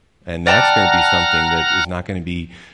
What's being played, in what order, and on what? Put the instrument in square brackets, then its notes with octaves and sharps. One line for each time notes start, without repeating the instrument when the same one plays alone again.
[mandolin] D5 G5 A5 [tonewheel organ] F#5 A#5 F6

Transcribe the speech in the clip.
And that's going to be something that is not going to be